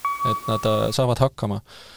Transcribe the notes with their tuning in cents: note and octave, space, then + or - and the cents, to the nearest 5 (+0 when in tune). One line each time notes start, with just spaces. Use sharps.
C#6 +40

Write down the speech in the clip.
et nad äh, saavad hakkama.